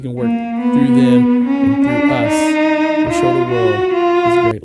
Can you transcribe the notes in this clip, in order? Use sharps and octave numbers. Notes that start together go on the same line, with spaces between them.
A#3
B3
C#4
D4
D#4
F4
F#4
F4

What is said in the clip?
can work through them and through us to show the world His great